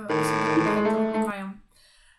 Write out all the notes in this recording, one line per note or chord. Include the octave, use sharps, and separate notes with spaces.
A2 D#3
D#3
E3
G#3
G#3
A3
A3